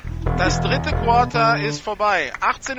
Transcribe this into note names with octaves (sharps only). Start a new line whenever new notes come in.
E1
E1
E1
E2
E1
B2
D3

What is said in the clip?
Das dritte Quarter ist vorbei. 18